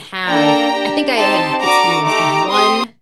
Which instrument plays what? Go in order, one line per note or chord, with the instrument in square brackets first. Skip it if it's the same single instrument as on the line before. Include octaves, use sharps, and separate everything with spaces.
[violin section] A#3 D4 A4 G5 A#5
D4 G4
C4 D#4 G4 A5 C6
D4 F#4 A4 A#5 D6
A3 D#4 G4 A#5 D6
C4 G4 C6 D#6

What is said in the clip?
have, I think I had experienced one